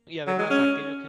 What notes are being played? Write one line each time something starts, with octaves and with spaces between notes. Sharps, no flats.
F#3
G#3
C#4